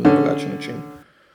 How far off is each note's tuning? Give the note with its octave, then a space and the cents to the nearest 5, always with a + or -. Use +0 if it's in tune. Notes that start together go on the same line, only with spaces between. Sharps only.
D3 +0 C#4 +0